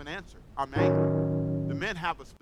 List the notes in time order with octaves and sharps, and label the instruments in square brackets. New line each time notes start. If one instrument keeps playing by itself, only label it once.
[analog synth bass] A2 [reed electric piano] D#3 F#3 C#4